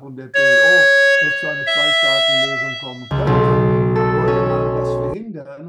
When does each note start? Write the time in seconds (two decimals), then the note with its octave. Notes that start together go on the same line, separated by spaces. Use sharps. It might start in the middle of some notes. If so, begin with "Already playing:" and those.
0.34 C#5
1.67 E5
3.11 C#2
3.27 B1
3.95 A4
4.28 C#4